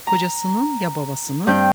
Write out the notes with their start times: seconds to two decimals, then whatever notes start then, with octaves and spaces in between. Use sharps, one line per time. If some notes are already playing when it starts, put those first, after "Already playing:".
0.07 A#5
1.47 G2 C4 G6